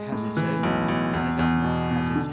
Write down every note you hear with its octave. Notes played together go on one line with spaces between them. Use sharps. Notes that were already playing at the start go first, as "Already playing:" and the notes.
Already playing: G#3
A2
E3
B1
B1
E2
E2
B2
B2
D3